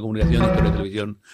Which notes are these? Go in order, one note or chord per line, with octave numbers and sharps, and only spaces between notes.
E3
F#3
E3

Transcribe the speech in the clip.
comunicación, historia de televisión,